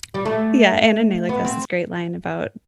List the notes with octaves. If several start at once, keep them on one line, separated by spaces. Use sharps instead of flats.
G3
A3
B3
C4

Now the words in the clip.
Yeah, Anna Nalick has this great line about